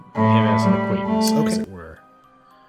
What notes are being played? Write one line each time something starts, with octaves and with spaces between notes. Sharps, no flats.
A2
G3
A3